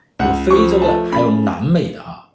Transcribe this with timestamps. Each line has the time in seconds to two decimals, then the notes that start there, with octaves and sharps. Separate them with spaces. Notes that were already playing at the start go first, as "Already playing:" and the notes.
0.19 C#2 F#5
0.50 F3 C#6
0.81 A3 A5
1.12 C#3 B5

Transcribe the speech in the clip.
有非洲的，还有南美的啊。